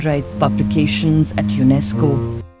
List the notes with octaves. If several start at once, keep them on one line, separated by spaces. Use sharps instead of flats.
G#2
G#2
A#2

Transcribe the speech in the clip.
rights publications at UNESCO,